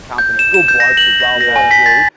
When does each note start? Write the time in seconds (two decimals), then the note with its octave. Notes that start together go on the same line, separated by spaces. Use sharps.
0.18 G6
0.39 E7
0.54 E7
0.68 G6
0.80 A#6
0.97 F#7
1.20 A#6
1.41 A#6
1.56 G#5
1.71 B6
1.86 A6